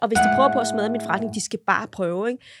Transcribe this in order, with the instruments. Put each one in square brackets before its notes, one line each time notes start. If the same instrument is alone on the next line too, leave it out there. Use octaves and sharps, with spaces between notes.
[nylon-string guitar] A2 G#3 [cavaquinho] F#5